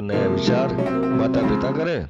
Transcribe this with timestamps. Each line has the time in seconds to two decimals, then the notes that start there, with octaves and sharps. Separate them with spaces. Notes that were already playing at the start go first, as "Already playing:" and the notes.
0.12 C3 F3 G#3 A#3
0.45 C3 F3 G#3
0.78 C3 F#3 C#4
0.86 C4
0.94 A#3
1.03 C4
1.11 C3 F#3
1.34 C#4
1.43 C#3 F3 G#3 C4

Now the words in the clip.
नया विचार माता पिता करे